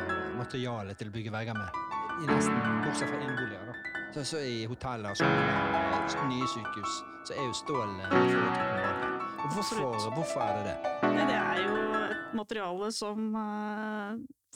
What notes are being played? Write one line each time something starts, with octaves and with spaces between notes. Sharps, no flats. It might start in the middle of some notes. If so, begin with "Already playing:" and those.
Already playing: G#2 F#3 A3 E4 F#6 A6
E6 G#6
D6 F#6
B5 D6
A5 C#6
D6 F#6
F#2 D3 A3 E6 G#6
C#6 E6
D6 F#6
F#6 A6
G#6 B6
G#6
F#6 A6
A6
B6
F#6 A6
A6
C#2 C#3 E3 E6 G#6
E6 G#6
G#5 B5
E5 G#5
C#6
G#5 B5
A5 C#6
C#6 E6
D6 F#6
C#6 E6
A5 C#6
C#6
B5 D6
F#6
B2 F#3 C#4 C#6 E6
D6 F#6
E6 G#6
A6
E6 G#6
D6 F#6
C#6 E6
A5 C#6
A5 C#6
A5 C#6
A5 C#6
E5
D5
E5
G#5
D5 F#5
E5
D5 F#5
B2 G#3 D4 F#4 E5
E5 G#5
D6 F#6
E6 G#6
G#6
F#6 A6
E6 G#6
F#6 A6